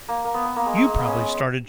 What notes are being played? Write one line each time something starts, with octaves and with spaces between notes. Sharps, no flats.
A#3
A#3
B3
B3
A#3
G#3
G#3
G#3
B3
C#4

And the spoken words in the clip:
You probably started